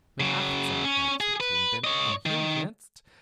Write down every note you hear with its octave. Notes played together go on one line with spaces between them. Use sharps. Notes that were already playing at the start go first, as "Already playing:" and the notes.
C#3 F#3
C#4
G#4
B4
C#5 D#5
D#3